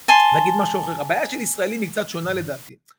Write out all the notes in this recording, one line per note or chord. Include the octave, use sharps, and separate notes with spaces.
G#5 A5 C6